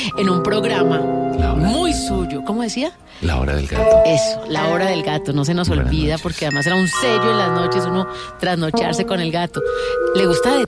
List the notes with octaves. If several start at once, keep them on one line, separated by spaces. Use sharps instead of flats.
C3 E3 D#6
C4 G#4 F5
A3
G3
A#6 E7
B2 C6 D6 F6
A#3
G#4 A#4 B4
F4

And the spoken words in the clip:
en un programa muy suyo. ¿Cómo decía? La hora del gato. Eso, la hora del gato, no se nos Buenas olvida noches. porque además era un sello en las noches uno trasnocharse con el gato. Le gusta de